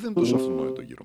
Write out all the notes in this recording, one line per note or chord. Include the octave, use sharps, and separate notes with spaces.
F3
A#2
B2
C3